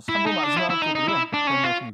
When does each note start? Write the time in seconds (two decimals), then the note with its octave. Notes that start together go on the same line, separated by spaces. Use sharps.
0.09 E4
0.27 D#4
0.44 D4
0.57 E4
0.70 E4
0.82 D#4
0.95 D#4
1.08 E4
1.34 D4
1.47 C#4
1.64 F4